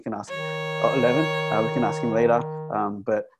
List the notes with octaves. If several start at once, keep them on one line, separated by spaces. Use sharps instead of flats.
D#3 C#5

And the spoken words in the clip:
can ask 11. Uh, we can ask him later. Um, but